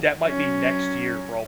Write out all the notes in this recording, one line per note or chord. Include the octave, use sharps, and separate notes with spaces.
F#3 C#4